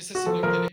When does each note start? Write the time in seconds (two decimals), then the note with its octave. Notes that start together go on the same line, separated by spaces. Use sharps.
0.15 F#4
0.26 F3 A4
0.43 F3 A#4